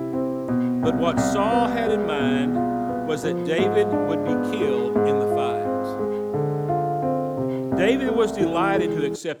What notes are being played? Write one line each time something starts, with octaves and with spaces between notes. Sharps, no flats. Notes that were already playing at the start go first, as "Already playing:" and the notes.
Already playing: C3 E4
C4
B2
C2
C2
B3
G#3
B2
F4
B3
F3
G#2
D4
B3
G#3
G#2
F4
C4
G#3
D3
F4
C4
C3
C2
A3
E3
G#3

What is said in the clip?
But what Saul had in mind was that David would be killed in the fight. David was delighted to accept